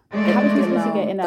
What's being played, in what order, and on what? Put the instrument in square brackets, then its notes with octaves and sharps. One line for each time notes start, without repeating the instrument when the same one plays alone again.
[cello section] G#3 A3 D5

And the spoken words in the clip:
Habe ich mich genau, richtig erinnert.